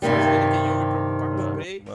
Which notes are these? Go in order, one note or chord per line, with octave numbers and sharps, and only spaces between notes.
G2 C3 D#3 G3